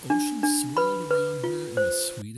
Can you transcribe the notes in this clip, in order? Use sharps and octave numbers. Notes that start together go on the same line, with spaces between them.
D4
D4
B4 B5
B4
F4
C5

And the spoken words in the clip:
ocean swirled around her in a sweet